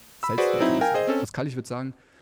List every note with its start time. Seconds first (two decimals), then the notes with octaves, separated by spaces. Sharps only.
0.23 B5 E6
0.38 F#4 G#4 B4 C5 D5
0.60 F#3 C4 D#4 E4
0.81 A#4 F5 G5 G#5
0.94 G#4 C5 D#5
1.07 C4 C#4 A4